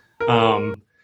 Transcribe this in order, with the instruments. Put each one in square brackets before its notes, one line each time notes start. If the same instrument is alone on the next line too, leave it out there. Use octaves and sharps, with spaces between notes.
[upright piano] A#4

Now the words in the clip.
Um,